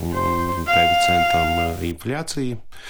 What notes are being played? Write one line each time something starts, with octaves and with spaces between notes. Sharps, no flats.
C5
F5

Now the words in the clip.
коэффициентом инфляции,